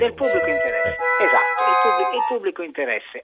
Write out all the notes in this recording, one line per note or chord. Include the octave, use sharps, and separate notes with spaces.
B4 E5
B4 G#5 E6
C5 F#5 G#5 D#6
A5 A#5 D6